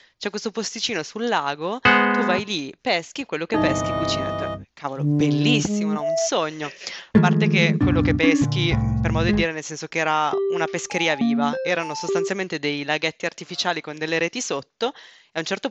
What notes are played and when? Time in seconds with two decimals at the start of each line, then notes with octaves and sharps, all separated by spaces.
1.85 G#3 B3 C5 F#5
3.54 G1 C2 E3 D#4 D#5
4.97 D3
5.66 G#3
6.00 E5
7.15 D#3 F3 G#3 A3
7.81 C#2 F#2 B2 D4
8.23 C#4 D4
8.41 A#2 D3
8.71 C2 A2
9.29 G1 G#3
10.33 G4
10.90 G#5
11.21 A#3
11.53 C5
11.83 A5
12.09 G4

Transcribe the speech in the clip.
c'è questo posticino sul lago, tu vai lì, peschi, quello che peschi cucina. Detto, Cavolo, bellissimo, no? Un sogno. A parte che quello che peschi, per modo di dire, nel senso che era una pescheria viva, erano sostanzialmente dei laghetti artificiali con delle reti sotto, e a un certo